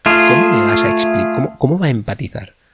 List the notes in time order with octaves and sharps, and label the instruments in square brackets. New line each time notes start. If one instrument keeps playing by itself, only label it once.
[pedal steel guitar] A3 F4 G#4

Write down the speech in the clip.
¿Cómo le vas a explicar? Cómo, ¿Cómo va a empatizar?